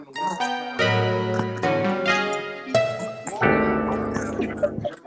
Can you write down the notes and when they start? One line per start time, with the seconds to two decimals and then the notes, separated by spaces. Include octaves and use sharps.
0.16 A#5
0.40 B3 G5 G6
0.79 A2 F#3 A#4 D#5 B5
1.63 E2 D3 C#4 F#4 B4
1.84 G3
2.06 G#4 D#5 F5
2.75 E5
3.41 G#1 D2 G4 A4 F#5